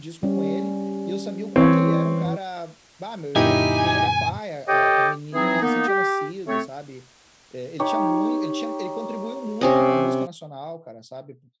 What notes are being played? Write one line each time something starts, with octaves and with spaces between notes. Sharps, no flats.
G3 C#4
E3 C4 C#5
F#2 A#2 D3 D#4 E4 G4 G#5
G4 A4 C#5 D#5 G5 D6
E3 F#3 C4 D#4 G#4
A#3 B3 D#4
G4
A3 C4 C#5
D#4 G4 C#5
C3 C#4 D#5